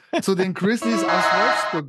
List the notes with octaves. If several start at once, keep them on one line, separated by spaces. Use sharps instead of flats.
E4 C#5
D#5 E5 F#5 G#5 A#5 C6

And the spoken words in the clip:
zu den Grizzlies aus Wolfsburg.